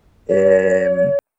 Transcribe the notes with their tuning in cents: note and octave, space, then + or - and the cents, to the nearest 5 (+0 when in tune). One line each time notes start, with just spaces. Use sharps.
C#5 +35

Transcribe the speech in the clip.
eh,